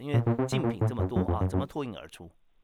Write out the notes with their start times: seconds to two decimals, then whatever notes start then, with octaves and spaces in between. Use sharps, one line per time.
0.14 A#2
0.26 A#2
0.39 C3
0.52 C3
0.64 A#2
0.81 A2
0.99 F#2
1.16 F#2
1.28 F2
1.41 F#2
1.54 F#2